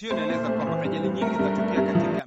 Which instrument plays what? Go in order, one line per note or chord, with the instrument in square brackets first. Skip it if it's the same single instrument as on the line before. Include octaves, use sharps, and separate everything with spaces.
[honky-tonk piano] A3 C5
A#2
A3
E3
G2
G3
A3 A#4
G2
A3
G2
F3